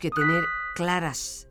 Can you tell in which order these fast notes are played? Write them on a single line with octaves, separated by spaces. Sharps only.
D#6 F#6 B6